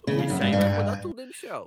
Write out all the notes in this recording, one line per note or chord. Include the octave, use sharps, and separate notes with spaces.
C#3
C#3
F#2
G2
G2